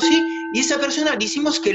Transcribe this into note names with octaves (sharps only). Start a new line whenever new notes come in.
E4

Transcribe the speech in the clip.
¿sí? Y esa persona decimos que